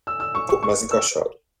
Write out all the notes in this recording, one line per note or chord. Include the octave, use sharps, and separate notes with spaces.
E6
E6
C#6
C#6
C#6
E6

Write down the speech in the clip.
um pouco mais encaixado.